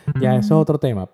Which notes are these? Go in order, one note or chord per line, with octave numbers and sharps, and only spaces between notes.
D3
C3
G#3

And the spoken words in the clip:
Ya eso es otro tema.